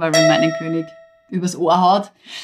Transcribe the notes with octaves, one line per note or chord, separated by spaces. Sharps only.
E5 A#6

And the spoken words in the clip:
weil wenn man einen König übers Ohr haut,